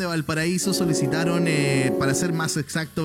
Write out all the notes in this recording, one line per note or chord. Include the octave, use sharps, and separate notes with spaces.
E2 F#3 G#3 C#4 F4 F#4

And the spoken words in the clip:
de Valparaíso solicitaron, eh, para ser más exacto,